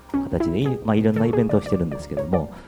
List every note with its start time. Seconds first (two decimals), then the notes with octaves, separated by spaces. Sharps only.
0.14 B1 C#4
0.32 B1
0.40 E4
0.48 B1
0.65 B2 G#4
0.81 B1
0.99 B2
1.16 D3 A4
1.33 D2 G#4
1.49 D3 D5
1.66 D2 D5
1.83 D2
1.91 D5
2.00 D2
2.17 G#2 C#5
2.34 D5